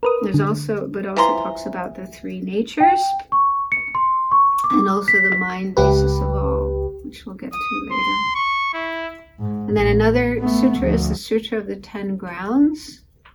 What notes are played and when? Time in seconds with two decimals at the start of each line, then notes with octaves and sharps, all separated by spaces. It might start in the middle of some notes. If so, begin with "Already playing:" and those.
0.03 A#4 B4 D#6
0.34 D3
1.16 E3 F3 A#5 C6
2.80 G5
3.32 C#6
3.72 C#7
3.95 C6
4.31 C#6
4.64 D6
5.08 B6
5.77 C#2 G4 B4
7.53 D#6
7.91 C6
8.35 C#6
8.74 E4
9.40 G#2
9.75 A1
10.39 A3 B3
10.79 D2 F3